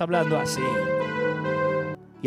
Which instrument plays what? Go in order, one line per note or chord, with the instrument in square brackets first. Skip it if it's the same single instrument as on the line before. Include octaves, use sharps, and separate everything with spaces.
[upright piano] A3 [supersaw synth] B4
[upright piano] D#3
[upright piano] G2 [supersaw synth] C5
[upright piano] G2
[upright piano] A3 [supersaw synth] B4
[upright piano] D#3
[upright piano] G2 [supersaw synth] C5
[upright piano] G2